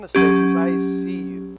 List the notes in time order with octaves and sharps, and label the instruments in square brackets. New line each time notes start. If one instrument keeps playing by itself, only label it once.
[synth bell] F#3 C#4 G4